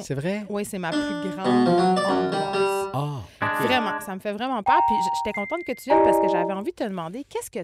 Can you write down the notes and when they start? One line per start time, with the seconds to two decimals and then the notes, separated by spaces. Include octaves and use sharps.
0.92 D4
1.45 B2
1.66 F3
1.78 F#3
1.97 D5
2.09 F#2
2.32 G3
2.53 G3
3.42 G#3 D4
4.66 G5 A#5
5.34 C7
5.90 E4 G4 D5 D#5 G#5 A#5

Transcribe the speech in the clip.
C'est vrai? Oui, c'est ma plus grande angoisse. Ah, OK. Vraiment, ça me fait vraiment peur. Puis j'étais contente que tu viennes parce que j'avais envie de te demander qu'est-ce que